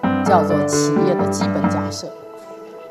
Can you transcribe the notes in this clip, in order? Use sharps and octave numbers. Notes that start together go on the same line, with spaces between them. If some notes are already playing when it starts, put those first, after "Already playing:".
G2 C4
G2 A4
D3 D5
D3
G3
G2
G2
G2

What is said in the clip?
叫做企业的基本假设，